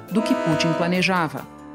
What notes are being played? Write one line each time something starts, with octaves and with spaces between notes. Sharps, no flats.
B3 D#4 E4